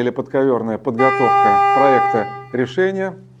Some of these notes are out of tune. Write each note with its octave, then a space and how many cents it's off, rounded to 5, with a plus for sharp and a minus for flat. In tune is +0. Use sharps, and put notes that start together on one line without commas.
G4 +30